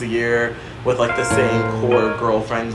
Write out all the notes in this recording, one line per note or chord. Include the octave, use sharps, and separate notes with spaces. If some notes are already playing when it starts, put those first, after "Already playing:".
A#4 C5 F5
A2
A#4 C#5 D#5